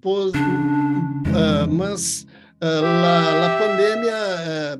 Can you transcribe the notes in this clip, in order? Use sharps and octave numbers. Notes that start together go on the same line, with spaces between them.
C#3 D4
F2 C#3 E3 G#3
G4 E5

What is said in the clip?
Uh, mas uh, a pandemia